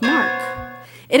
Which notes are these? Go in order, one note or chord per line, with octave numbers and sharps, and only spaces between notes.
B3 C5 C#5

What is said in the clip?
Mark. It